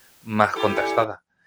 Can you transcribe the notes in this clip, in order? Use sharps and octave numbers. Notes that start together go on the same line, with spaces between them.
E4 G4 A4
D5 G#5 C#7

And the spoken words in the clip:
más contrastada.